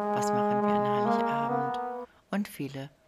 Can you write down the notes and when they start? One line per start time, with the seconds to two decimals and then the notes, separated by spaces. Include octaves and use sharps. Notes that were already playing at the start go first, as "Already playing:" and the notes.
Already playing: G#3
0.62 G#3
1.05 A#3
1.49 B3